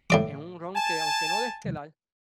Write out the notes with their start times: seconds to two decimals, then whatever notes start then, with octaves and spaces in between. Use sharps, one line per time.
0.10 A2 D5 D6
0.76 G#5 A5